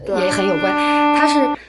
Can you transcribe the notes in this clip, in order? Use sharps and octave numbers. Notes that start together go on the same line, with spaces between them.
D4